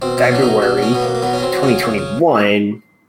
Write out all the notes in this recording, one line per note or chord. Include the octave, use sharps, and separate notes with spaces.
B2 C4
B2 C#4
F#3 D4
D#4
F#3
B2 D4
F#3 C#4
B2 B3
A#3
B2
A#3
F#3 B3
C#4
F#3 C4
F#3
C#3 C#4
C#3
C#3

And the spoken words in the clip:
february 2021